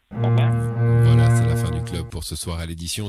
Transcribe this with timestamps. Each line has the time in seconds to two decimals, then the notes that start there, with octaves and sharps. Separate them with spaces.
0.12 A#2
0.72 A#2